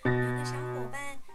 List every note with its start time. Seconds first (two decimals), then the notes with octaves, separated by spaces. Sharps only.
0.05 B2 A6 A#6